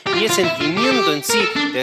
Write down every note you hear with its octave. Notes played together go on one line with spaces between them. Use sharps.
G4
F4
F4
E4
F4
G4
A4
G4
A#4
A4
D4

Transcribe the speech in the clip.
ni el sentimiento en sí de